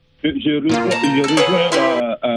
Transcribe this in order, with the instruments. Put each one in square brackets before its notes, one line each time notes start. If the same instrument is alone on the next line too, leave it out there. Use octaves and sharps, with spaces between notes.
[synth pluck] A#2 A#3 F4
[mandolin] A5 A#5
[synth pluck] G6
[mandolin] A4 D5
[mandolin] G#4 B4 F#5 [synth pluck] C#5
[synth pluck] E4 [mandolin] G4 B4 C6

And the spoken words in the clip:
Je, je rejoins, je rejoins la,